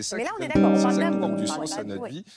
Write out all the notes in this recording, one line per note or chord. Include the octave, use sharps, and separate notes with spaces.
G3 C#4 D#4 B4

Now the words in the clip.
Mais là, on est d'accord. On parle d'amour. C'est donne du sens à notre vie.